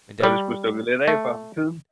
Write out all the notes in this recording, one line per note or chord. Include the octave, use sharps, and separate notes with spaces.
G3
A3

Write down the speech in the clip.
Men det, så det skulle stukket lidt af for ham siden.